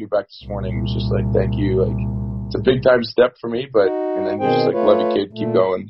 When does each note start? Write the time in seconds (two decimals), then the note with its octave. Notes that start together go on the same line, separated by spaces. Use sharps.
0.43 C2 A#2
3.81 D#4 F#4
4.40 B2 D#3 C4 G#4 C5 G5
4.73 A3 F4 B4 C#5
5.33 A#2 A3